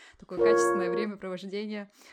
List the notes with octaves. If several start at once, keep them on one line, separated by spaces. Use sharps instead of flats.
F4 A#4 C#5